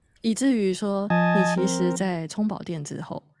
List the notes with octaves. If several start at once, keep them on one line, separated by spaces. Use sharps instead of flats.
F3 D#5 G#5 A5
C4 A#4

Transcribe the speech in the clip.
以至于说，你其实，在充饱电之后，